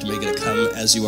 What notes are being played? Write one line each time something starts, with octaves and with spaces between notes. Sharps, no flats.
G4
G#4
A4
A#4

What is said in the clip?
to make it a come as you